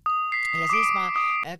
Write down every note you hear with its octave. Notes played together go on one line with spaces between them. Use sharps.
D#6
B6 C7
D6 D7
D#6